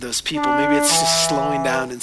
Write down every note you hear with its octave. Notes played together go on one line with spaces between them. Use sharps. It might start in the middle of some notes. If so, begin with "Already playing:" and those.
D4
E3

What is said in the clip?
those people. Maybe it's just slowing down and